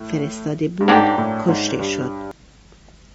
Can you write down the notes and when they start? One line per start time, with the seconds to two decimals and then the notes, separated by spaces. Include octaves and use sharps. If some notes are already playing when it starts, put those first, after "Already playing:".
Already playing: A2
0.80 G2
0.88 G#2 F#3 A#3 D4 G4
1.18 A2
1.48 G#2
1.79 G2